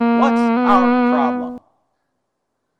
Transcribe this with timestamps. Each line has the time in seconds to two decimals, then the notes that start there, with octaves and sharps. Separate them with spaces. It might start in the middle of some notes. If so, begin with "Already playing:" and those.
Already playing: A#3
0.57 B3